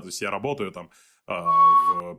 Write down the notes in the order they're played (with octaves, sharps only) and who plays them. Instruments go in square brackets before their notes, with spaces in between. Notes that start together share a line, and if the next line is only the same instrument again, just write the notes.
[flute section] C#6